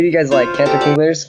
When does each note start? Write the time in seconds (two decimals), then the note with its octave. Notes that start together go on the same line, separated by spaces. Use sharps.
0.31 F4 C5 C#5
0.54 C5
0.65 G4 A4 A#5
0.81 D5 F#5 D6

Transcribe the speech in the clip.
you guys like, Cantor Kinglers